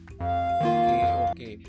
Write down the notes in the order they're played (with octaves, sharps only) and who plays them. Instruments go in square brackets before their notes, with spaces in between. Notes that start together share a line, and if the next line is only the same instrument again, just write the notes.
[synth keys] F2 [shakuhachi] F5
[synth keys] D#3 A#3 F4
F2